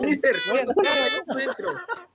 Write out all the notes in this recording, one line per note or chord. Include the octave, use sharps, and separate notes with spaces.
B4
A4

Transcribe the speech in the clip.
Mister, Voy a ¿cuándo entrar, ¿no? encuentro?